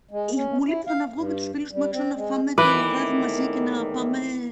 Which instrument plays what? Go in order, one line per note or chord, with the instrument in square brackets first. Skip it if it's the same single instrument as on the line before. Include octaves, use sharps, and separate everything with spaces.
[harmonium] G#3
C#4
E4
F5
G2
G3
C4
G#3
[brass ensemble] E2 A2 D#3 [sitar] E3 [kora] B4 [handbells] D6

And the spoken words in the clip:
Ή- Μου λείπει το να βγω με τους φίλους μου έξω να φάμε το βράδυ μαζί και να πάμε